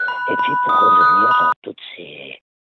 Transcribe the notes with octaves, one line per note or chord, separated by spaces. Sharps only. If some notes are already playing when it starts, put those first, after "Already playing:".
Already playing: F#6
B5
B5
D#6
F#6
B5